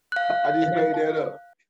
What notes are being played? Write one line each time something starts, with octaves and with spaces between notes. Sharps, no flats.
F5 F#6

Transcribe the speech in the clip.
I just made that up.